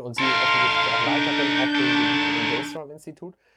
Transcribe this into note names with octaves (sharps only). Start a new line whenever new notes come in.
D#4 A4 F5 C6
D4 G6
D#3 A4